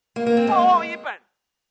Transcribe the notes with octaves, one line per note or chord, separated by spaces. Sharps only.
A#3
A#3
C4
G#3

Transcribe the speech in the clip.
厚厚一本，